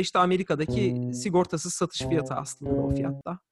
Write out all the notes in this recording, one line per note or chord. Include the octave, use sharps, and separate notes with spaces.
B2
C3
C#3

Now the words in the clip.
işte Amerika'daki sigortasız satış fiyatı aslında o fiyatta.